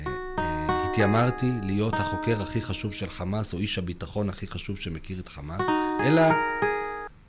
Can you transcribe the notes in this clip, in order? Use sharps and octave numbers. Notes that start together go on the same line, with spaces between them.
F#4
D#4
F#4
G#4
D#4
F#4
D#4
G#4
A#4
G#4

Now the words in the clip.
אה, התיימרתי להיות החוקר הכי חשוב של חמאס, או איש הביטחון הכי חשוב שמכיר את חמאס, אלא